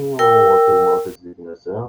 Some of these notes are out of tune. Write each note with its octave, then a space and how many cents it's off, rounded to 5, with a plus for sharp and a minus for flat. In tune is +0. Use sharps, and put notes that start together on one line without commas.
A#4 -10 G5 +0 E6 +5